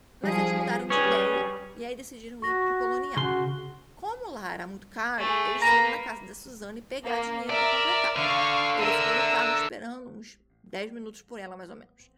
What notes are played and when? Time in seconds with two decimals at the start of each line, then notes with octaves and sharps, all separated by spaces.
0.24 F3 G3 G#4
0.90 G3 C#4 G#4 B4 C#6
2.42 F#4 C#6 A#6
3.17 C#3 F#4 C6
5.18 A3 G#4
5.62 A#3 B4 A#5
7.05 A#3
7.50 A#4 D5 E5
8.17 D3 F5 C#6
8.80 D3 A#4 E5 E6